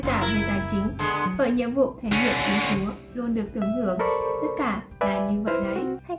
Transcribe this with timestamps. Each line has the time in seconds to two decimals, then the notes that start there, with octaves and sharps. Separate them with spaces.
0.03 F#1 A#2 C#3
0.21 E4 A#4
0.99 D3 G#3 B3
1.26 F#3
2.12 D3 C#4
3.62 E5
3.99 A4 A#4 C5 D5 B5 C#6
5.01 B4 D5 E5 G#5
5.47 E4 B4 C5 F6
5.76 C4 F#4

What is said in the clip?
giả về tài chính bởi nhiệm vụ thể hiện ý Chúa luôn được tưởng thưởng. Tất cả là như vậy đấy. Hãy